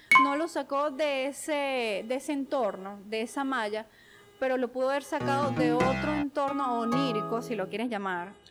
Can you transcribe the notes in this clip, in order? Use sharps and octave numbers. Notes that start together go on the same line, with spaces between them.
C6 C#7
B2
A#2
D#3
C2
C#4 D#6
E3 G#4 C#5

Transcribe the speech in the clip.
no lo sacó de ese, de ese entorno, de esa malla, pero lo pudo haber sacado de otro entorno onírico, si lo quieres llamar,